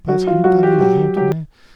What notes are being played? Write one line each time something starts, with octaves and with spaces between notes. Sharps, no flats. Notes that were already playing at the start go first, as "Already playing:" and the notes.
F#3 F#4
F4
F#3 F#4
G4
F#3 G4
F#3 G4